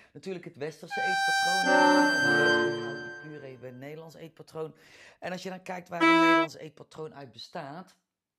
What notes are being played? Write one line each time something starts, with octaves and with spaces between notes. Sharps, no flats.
G5
F#3 C4 D4 G6
A#2 D3
E4